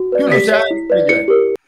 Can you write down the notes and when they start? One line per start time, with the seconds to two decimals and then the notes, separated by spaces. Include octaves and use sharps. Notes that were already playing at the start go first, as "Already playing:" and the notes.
Already playing: F#4
0.12 B4 D5
0.32 G4 B6
0.51 C#5
0.71 E4
0.90 B4 D5
1.09 E4 C#7
1.28 G4 A#4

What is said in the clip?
Più Eh, luce hai, meglio è.